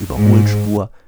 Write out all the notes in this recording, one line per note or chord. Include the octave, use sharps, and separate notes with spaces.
G#2